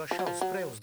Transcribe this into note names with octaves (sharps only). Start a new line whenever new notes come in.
F3
F#3
F3
F#3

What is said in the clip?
baixar els preus